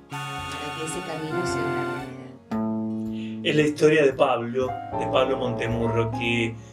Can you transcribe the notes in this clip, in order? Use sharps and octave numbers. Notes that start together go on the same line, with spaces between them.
C#3 F#5 A5 C#6 D#6 F6
C3 F4
A2
F5 F#5
A#1 A2 G5 A5
E5 A#5
C4 G#5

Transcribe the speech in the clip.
para que ese camino sea una realidad. Es la historia de Pablo, de Pablo Montemurro, que